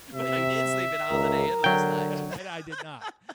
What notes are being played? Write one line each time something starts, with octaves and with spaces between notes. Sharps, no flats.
C3 E5
C#2 A#4
D3 F#3 G5